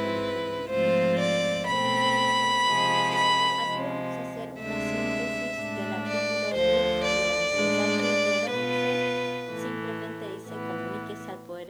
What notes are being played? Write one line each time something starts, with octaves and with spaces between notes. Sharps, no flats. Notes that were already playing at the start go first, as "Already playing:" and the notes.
Already playing: G#2 G#3 C4 E4 B4
G#2 F3 A3 C4 F4 C5
D5
B2 A3 C4 B5
C3 F3 G#3
B5
C3 F3 G#3
D2 C3 G#3 D4 E5
A2 G#3 D4
D5
D2 D3 F3 C5
D5
A2 G#3 D4
D5
B2 B3 F4 B4
A2 E3 A3
A2 E3 B3